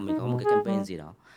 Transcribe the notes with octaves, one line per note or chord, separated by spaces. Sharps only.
D#4
B2
G#4
G3